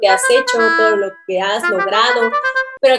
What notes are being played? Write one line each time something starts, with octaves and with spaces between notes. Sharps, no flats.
B4
C5
C5
B4
E4
F4
G4
A4
B4
B4
D5
C5
C5